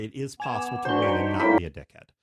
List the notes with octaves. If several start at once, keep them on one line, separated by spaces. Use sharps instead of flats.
B3 G#5 G#6 E7
D6
E3 D4 F#4 C5 G6 G7
D#4 B6 C#7 D7
G3 A3 A#3 D#4 E4 C#5 B5